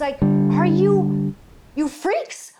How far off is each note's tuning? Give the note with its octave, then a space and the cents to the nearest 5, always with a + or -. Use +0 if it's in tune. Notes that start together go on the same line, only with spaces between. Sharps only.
D3 -5 G3 +0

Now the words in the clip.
like are you you freaks!